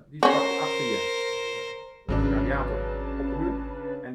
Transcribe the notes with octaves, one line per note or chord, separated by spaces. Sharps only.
C#4 F#4 A#4 C5
G#1 C#3 F#3 C#4 D4 B4 A5